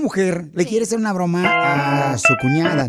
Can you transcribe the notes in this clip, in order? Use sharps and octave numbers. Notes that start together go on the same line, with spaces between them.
E3 F5 C6
D3 C#4 E4
E5
G5
D#3 G#3 D4 E4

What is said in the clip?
mujer le Sí. quiere hacer una broma a su cuñada,